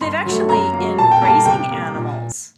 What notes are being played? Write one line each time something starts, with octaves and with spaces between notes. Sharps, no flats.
G2 C6
F#3 A3
F#2 A#5
A#3
F#3
A#2 A5
G5
G3 A#3 A5
C3 G5
G3 A#3
A#2